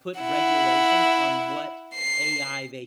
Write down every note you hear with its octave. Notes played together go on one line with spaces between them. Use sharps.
E4 F#5
C7